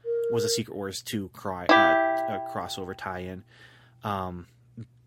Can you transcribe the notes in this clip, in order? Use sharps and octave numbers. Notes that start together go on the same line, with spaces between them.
A#4
E4 G4